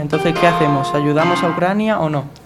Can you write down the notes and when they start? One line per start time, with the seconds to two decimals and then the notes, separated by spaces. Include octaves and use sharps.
0.12 G4 G5
0.35 F3 G#3 F4 A4 A#4 C#5
1.18 C3 D#3 F3 C#4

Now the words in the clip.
Entonces, ¿qué hacemos? ¿Ayudamos a Ucrania o no?